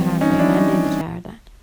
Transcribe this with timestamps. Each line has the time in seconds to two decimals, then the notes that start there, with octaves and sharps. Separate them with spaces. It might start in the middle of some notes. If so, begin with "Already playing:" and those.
Already playing: E3 G3 C4
0.21 C#4 D#4
0.39 D4 E4
0.57 C#4 D#4